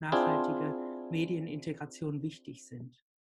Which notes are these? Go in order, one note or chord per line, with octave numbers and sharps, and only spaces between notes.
C4 D4 E4 F4 G#4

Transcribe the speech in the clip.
nachhaltige Medienintegration wichtig sind.